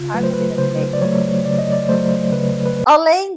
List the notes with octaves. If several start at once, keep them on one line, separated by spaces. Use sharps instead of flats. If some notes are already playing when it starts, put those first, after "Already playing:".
Already playing: C#3 F4
F#3 A3 B4
C5
B4
C#3 C5
D5
F#3 A3 C#5
C#3 D5
D#5
D5
F#3 A3 C5
C#3 B4
B4